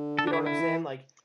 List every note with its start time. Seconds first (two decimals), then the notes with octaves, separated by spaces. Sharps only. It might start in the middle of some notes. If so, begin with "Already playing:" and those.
Already playing: D3
0.19 A4
0.27 D4
0.33 E4
0.46 E4
0.60 E3